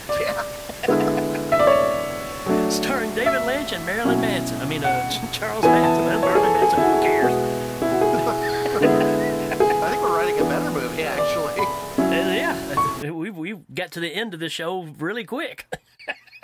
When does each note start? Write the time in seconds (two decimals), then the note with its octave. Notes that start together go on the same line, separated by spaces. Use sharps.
0.09 D5
0.88 D3 G#3 B3 E4
1.52 E5
1.59 D5
1.67 C#5
2.46 F#3 A3 D4
3.26 E5
4.04 B2 F#3 C#4 E4
4.84 F#5
5.63 E3 B3 E4 G#5
5.84 A5
6.23 C#5
6.35 G#4
6.43 A4
6.62 G#4
6.77 E4
6.82 F#4
7.02 F#4
7.22 B2 G#3 B3 E4 F#4
7.82 E4
7.92 F#4
8.01 G#4
8.81 D3 G#3 B3 E4
9.60 G#4
10.39 E3 B3 D4
11.18 D5
11.59 B5
11.98 F#3 C#4 E4
12.77 C#6